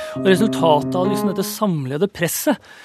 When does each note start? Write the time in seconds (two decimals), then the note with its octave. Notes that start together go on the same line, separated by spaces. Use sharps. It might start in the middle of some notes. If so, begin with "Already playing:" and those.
Already playing: D#5
0.16 C3
0.37 C3
0.59 C3
0.82 C3
1.05 G#3
1.27 G#3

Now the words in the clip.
Og resultatet av liksom dette samlede presset